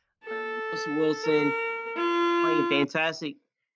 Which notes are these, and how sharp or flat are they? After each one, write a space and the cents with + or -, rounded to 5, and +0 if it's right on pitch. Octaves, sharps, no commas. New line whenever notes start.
A4 -5
A#4 -30
F4 -30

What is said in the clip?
Uh, Russell Wilson is playing fantastic.